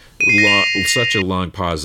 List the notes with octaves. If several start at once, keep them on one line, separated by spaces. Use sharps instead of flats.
D#7
C7
A#6
F7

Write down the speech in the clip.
long, such a long pause.